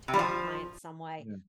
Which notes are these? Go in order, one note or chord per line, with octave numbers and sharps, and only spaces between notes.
C3
G3
F3